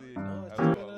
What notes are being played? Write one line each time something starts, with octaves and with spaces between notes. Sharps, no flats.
G2
E3 A#3 C#4 G4